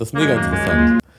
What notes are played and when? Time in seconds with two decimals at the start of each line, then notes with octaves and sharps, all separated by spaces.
0.15 A#3
0.19 F#2 D#3 F#3 G#3
0.36 A#3
0.52 G#3
0.68 G#3 A#3 F4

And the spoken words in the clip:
das mega interessant.